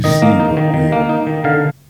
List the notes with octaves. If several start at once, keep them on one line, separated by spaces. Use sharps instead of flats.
D#3 D#5
A#3
D#4
D#3
D#3
A#3
D#4
D#3
D3 F5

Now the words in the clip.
see what we are